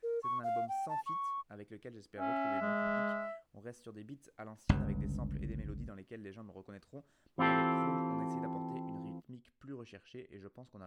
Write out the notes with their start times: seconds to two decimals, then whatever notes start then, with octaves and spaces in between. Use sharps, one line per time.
0.03 A#4
0.23 C#6
0.44 F5
0.69 G5
0.89 A5
1.06 C#6
2.18 C#4 E5
2.61 G#3
4.69 G1 C#2 G2
7.38 E3 C4 F4 G4 A4